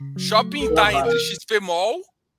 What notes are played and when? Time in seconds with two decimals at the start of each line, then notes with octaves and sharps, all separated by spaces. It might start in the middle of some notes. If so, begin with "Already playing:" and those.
Already playing: C#3
0.16 F#3
0.39 A3
0.60 C2 A4
0.83 C3
1.04 E3 A#4